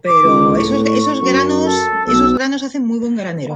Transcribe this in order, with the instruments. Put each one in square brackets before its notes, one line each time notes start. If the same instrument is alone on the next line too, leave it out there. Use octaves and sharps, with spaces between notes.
[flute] D6
[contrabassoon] C#2
[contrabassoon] A2 [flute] C#6
[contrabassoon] F#2
[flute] A4
[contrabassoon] B1 [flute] E6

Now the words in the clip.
pero esos, esos granos, esos granos hacen muy buen granero.